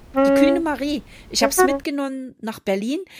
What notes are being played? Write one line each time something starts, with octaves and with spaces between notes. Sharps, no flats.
C#4
C#4
F#4
C#4